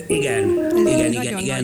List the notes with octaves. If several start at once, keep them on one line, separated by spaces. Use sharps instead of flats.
G#4
G4
F4
D#4
F4
D#4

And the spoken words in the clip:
Igen, Ez igen, egy igen, igen.